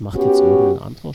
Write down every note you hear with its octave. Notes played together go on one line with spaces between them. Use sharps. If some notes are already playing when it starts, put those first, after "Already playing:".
B3 C#4 F#4 G4